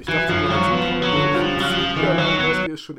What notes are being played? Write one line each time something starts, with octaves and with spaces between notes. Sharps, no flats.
E3 F#3
F#2 F3
G#1 F#3
F3 B3
B3
F#3
D3
F3 G3
C#3
F#3
F3
C#3
D#3 E3
D#3 F#3
F#3 B3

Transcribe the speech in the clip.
Ich dachte nur halt so, puh, wenn ich hier mit vier Niederlagen rausgehe, ist schon